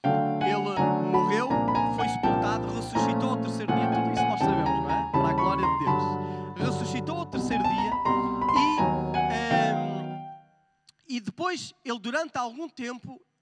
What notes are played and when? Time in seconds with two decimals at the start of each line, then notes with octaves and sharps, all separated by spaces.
0.04 D3 F#3 A3 D4 F5 G5
0.41 F#5 G#5
0.77 D3 F#3 A3 D4 G#5 A#5
1.14 A5 B5
1.50 C2 A#2 F3 A#3 D4 G#5 A#5
1.68 B5
1.75 G#5 A#5
1.98 F#5 G#5
2.23 C2 A#2 F3 A#3 D4 G5 A5
2.95 A#2 F3 A3 C#4 F4 G#5 A#5
3.68 A#2 F3 A3 C#4 F4 F#5 G#5
3.82 G5
3.92 F#5 G#5
4.17 F#5 G#5
4.41 D#2 C#3 E3 G3 G5 A5
4.66 G#5 A#5
4.89 G#5 A#5
5.13 D#2 C#3 E3 G3 A5 B5
5.38 B5 C#6
5.63 A#5 C6
5.87 G2 D3 F#3 A5 B5
6.59 G2 D3 F#3
7.33 C2 B2 G3
7.51 G#5
7.64 A5
7.78 A#5
7.92 B5
8.05 C2 B2 G3 A#5 C6
8.42 B5
8.49 C6
8.56 A5 B5
8.78 D#2 D#3 F#3 B3 G#5 A#5
9.14 F#5 G#5
9.51 D#3 F#3 B3 F5 G5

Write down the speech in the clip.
ele morreu, foi sepultado, ressuscitou ao terceiro dia. Tudo isso nós sabemos, não é? Para a glória de Deus. Ressuscitou ao terceiro dia e. Hum, e depois, ele durante algum tempo,